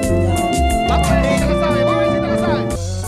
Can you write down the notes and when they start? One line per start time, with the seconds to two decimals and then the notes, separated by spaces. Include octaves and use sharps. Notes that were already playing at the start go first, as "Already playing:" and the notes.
Already playing: G2 C4 E4 E5
0.10 F3
0.30 E4 F5
0.49 C3
0.69 A3
0.89 E3
1.09 C2 E5
1.28 C2
1.48 F3 D5
1.69 A#2
1.88 E4
2.08 C2
2.27 A3 D5
2.47 A#2